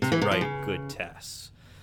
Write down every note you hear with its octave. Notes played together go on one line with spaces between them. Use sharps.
C3
E3
C3
F3
C#3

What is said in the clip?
to write good tests.